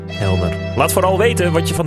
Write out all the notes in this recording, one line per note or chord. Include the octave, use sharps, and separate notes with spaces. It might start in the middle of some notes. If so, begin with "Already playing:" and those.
Already playing: F#2 E3 G3
E5
E5
G4